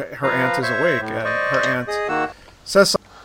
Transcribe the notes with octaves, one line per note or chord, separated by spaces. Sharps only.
F3 B4 F5 A#5
C5 C#5 E5 C#6
A2
C5 D5 D#5 C#6
G#4 D#5 D#6
D#3 A#3 F#4 F#5 E6